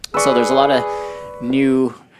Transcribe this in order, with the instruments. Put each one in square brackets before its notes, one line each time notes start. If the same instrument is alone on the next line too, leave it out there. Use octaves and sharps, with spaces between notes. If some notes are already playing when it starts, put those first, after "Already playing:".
[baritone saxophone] G#4 [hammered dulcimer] B4 C#6 [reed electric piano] D5 E6